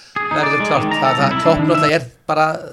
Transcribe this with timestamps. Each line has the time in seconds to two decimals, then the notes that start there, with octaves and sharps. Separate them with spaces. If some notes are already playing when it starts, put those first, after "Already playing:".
0.16 G#4
0.31 D#4
0.43 D5
0.60 G#3
0.76 D#3
0.91 A#5
1.05 A4
1.18 C2
1.31 E4
1.45 D4
1.59 D#3
1.74 E5